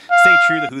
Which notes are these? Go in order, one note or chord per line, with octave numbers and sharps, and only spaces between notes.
F5